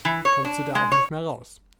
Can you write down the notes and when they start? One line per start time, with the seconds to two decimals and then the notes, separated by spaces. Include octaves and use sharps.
0.05 E3
0.25 C#5
0.45 D4
0.75 G#3
0.92 C#5